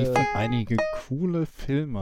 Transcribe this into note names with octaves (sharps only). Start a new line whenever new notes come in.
G#4
D#5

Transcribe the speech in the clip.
liefen einige coole Filme.